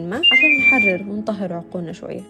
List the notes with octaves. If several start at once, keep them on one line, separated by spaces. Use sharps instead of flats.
F7
C7
D#7
D7